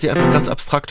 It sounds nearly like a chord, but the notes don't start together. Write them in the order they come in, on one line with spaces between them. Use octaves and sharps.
F3 C3 B3